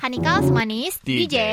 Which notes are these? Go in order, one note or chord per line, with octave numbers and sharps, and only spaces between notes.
E2
C#3 F#3 C#4 E4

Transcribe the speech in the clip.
Hanika Semanis DJ DJ